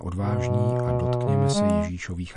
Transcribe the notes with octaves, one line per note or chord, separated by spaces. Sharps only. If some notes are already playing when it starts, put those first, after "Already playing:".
B2
C#3
G#3